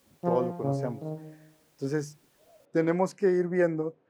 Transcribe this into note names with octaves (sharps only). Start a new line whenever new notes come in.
F3
C#3
D#3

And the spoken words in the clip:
todos lo conocemos. Entonces, tenemos que ir viendo